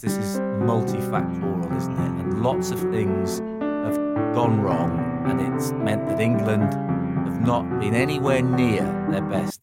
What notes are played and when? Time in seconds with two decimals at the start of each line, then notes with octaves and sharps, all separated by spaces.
0.07 G3
0.34 C4
0.61 B2
0.88 G3
1.15 F2
1.42 F2
1.71 C3
1.98 F2
2.24 F#3
2.52 F#3
2.79 F#3
3.07 A3
3.34 A3
3.61 D4
3.88 D4
4.16 A2
4.43 C3
4.70 E2
4.98 E2
5.25 C3
5.52 D3
5.80 E4
6.07 E4
6.34 G3
6.61 C#3
6.88 F2
7.16 F2
7.43 F2
7.71 B2
7.98 B2
8.25 E2
8.53 E2
8.80 G3
9.07 D#3
9.34 G3